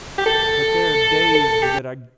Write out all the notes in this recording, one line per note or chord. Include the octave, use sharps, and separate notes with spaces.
G4
A4
A4
G4